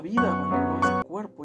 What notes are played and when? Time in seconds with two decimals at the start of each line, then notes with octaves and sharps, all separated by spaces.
0.17 F#2 F#3 B3 C#6 F#6
0.51 F#2 F#3 B3
0.82 F#3 B3 C#6 F#6